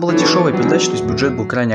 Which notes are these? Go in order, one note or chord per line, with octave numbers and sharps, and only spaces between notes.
E3 F#3 B3 D4 A4 C#5
F#3 G#3 B3 D4 G#4
E2 D3 A3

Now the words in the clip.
была дешевая передача, то есть бюджет был крайне